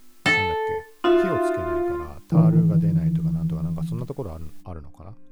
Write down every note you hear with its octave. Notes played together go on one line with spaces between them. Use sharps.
A4
D#4 F4 F#4 E5
D#3 E3